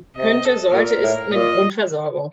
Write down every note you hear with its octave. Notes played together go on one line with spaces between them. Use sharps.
C3 D#5
A4
A#2 A#4
A2
A#2 D#5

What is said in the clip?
könnte, sollte, ist eine Grundversorgung.